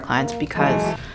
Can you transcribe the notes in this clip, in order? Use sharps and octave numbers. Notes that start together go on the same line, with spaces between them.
A#3
E3 F#3 G#3 A3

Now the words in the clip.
clients because